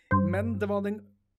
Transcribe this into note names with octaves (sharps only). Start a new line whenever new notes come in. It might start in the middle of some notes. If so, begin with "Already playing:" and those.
G2 C5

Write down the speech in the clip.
men det var den